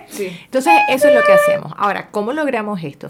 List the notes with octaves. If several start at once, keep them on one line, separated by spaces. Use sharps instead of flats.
G#5
D5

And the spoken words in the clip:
sí. Entonces, eso es lo que hacemos. Ahora, ¿cómo logramos esto?